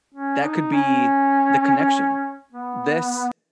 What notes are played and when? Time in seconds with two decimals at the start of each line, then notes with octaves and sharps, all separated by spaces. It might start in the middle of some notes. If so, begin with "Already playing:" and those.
0.14 C#4
0.44 D#4
0.73 C#4
2.52 B3